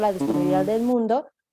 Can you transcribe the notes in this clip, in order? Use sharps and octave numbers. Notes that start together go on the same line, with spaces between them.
C#3
A2
D3